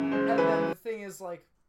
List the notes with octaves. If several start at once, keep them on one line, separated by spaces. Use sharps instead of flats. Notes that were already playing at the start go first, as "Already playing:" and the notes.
Already playing: F#2 C#3 E3
G#3 C5
E3 B4